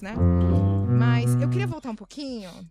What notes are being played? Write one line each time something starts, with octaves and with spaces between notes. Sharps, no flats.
F2
G2
B2
B2